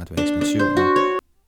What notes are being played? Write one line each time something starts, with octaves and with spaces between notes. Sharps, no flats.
D4
D4
C5
F#4
C#5